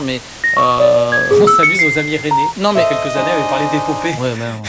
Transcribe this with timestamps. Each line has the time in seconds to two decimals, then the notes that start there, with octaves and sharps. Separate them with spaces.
0.44 A#6
0.57 C#6
0.80 D5
1.12 G#6
1.31 G#4
1.47 E6
1.63 C#7
1.79 C7
2.31 A#5
2.75 A4 C5 D#5 E5
3.15 D4 D#4 C5 G#5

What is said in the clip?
mais euh... on salue nos amis René. Non mais il y a quelques années avaient parlé d'épopée. Ouais,